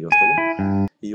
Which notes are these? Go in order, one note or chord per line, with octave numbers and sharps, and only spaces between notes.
G#5
E4
G2